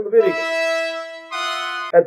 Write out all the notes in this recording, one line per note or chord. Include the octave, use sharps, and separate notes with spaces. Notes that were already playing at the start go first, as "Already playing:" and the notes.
E4 E5
F4 E5 F#5 C6 D#6